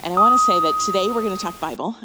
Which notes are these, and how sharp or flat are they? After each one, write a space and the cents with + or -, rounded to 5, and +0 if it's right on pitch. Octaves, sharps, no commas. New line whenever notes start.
D#6 +15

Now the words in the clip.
And I want to say that today we're going to talk Bible.